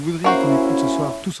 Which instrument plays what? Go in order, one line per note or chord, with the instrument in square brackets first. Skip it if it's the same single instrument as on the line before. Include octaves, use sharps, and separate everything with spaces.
[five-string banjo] A#3 F#4 C5 [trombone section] C#4 E4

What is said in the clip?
voudriez qu'on écoute ce soir tous